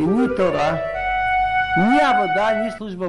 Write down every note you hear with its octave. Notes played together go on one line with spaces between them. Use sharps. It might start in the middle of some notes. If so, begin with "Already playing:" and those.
G4
A#4
B4
C#5
D5
E5
F#5
F#5
E5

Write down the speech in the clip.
ни Тора, ни Авода, ни служба